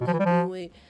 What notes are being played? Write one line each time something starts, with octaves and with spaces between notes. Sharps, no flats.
B2
F3
E3
G3
F3